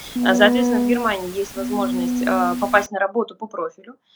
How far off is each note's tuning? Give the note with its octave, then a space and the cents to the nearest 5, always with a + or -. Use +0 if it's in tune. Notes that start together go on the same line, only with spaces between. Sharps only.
B3 -25
B3 +5